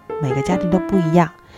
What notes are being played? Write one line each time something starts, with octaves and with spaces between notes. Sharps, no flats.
A4
G#4
D4
E4
E4